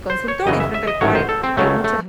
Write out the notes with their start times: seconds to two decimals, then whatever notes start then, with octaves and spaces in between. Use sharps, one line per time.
0.10 C5
0.28 C#5
0.46 F#2 C#3 E3 D#5
0.60 E5
0.74 E5
0.87 D#5
1.01 A1 G#2 D#3 F#3 C#5
1.15 C5
1.29 A4
1.43 C4
1.57 C#2 C#3 F#3 A3
1.84 A3